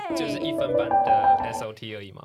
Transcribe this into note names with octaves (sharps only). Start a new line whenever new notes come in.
E4
D4
E4
D5
B4
D5
G5
G5
G5
A5